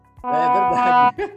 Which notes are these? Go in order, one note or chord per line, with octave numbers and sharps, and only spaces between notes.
B3
B3